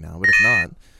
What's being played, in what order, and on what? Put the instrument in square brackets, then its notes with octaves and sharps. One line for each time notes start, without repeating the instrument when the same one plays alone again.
[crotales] A#6
A6
D#7